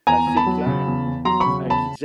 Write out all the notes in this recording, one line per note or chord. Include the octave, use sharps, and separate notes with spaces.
E2 G#5 A#5
E2
A5 B5
F#3
C#3
E2
E2
F#3 A#5 C6
B5 C#6
C#3
E2 A5 B5